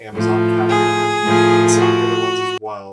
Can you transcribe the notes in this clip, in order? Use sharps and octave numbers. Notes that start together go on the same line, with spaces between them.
A2 F3
G#4
A2 F3
F#4